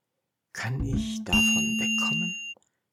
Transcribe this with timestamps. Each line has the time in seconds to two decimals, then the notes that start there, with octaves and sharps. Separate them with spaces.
0.80 A1
0.93 A3 A#3
1.33 A3 F7